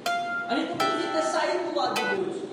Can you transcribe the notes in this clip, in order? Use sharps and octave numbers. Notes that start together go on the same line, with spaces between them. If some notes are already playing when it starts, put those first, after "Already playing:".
F5
D4 E5 G5
A4 B4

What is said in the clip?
A gente nunca devia ter saído do lado de Deus.